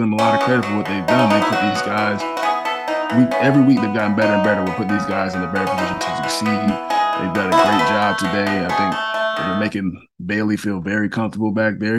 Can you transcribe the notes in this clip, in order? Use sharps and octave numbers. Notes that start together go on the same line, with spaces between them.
A3 C#4
B2
F#3
B2
A3 D#4
C#4
B2 D#4
E4
F#3 F#4
B2
E3
E3
F#4
B3 G#4
B3 A4
E3 D#4
E3
B3 C#4
B3
B3
C#3
F#3 D#4
C#3
B3
C#3
F#3
C#3
B3 C#4
C#4
E3 D#4
G#3 F#4
E3
B3
E3
G#3 G#4
E3
B2
E4
B2 F#4
G#4
A4
A3 B4
A3
B2
B2
A3 G#4
A3
A3
D#3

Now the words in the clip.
them a lot of credit for what they've done. They put these guys week every week they've gotten better and better. We'll put these guys in a better position to succeed. They've done a great job today. I think they're making Bailey feel very comfortable back there.